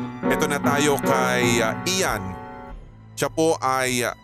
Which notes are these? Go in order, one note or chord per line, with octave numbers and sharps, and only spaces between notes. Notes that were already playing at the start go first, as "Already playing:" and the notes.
Already playing: B2
F#3 B3
B2
F#3 B3
B2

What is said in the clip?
Ito na tayo kay uh, Ian. Siya po ay uh,